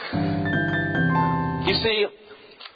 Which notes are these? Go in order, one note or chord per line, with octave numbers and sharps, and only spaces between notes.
A1 G2 D3
A6
G1 G2 E3 G6
G6
A6
E1 E2 C3 G6
C6
A5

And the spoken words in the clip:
You see,